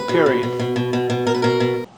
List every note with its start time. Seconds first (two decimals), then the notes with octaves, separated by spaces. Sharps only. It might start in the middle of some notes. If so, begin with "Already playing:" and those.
Already playing: B4
0.09 B2
0.26 B2
0.43 B2
0.60 B2
0.76 B2
0.93 B2
1.10 B2
1.27 B2 A#4
1.35 B4
1.42 B2 A#4
1.60 B2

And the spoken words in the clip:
period.